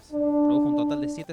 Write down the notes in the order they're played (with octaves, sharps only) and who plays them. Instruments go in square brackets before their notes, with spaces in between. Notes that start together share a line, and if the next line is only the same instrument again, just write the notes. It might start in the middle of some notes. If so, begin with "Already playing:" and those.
[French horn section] D4